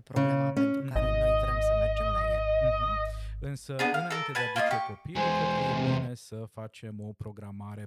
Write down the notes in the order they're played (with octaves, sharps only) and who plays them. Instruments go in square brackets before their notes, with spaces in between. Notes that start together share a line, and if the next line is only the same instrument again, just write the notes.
[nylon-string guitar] C#3
C#4
[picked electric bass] G#1 [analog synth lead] D#5
[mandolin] B3 D4 G#4
F5
A4 A#4
B4 G#5 A5
A#3 F4 D5 D#5
G4 C#6
[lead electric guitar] E2 G#3 [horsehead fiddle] C5 [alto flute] G#5
[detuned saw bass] C3